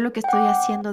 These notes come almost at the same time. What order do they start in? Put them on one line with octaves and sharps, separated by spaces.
G5 F#5 D6